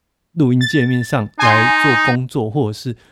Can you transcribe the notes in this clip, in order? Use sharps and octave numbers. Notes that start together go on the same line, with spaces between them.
A6
D#4 G#5 C6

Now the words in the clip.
录音界面上来做工作，或者是。